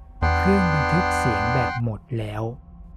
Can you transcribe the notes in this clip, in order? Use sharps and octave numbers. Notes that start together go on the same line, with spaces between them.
E2 B3 D4 F#5 G5 C6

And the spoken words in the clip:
เครื่องบันทึกเสียงแบตหมดแล้ว